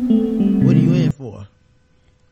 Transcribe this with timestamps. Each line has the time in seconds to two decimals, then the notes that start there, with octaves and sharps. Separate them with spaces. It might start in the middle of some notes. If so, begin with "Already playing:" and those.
Already playing: B3 C4
0.10 A3
0.40 G3
0.61 C3
0.71 D#3